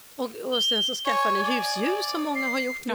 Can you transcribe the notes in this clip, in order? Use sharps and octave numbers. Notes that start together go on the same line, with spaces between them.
G7
C#5 G#5
D5
C7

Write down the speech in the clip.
och, och sen så skaffar ni husdjur som många har gjort nu.